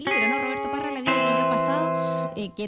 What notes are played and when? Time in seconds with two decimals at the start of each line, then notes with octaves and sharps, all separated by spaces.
0.07 C#4 G#4
1.07 E3 C4 E4 C5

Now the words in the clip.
libro, ¿no? Roberto Parra, La vida que yo he pasado, que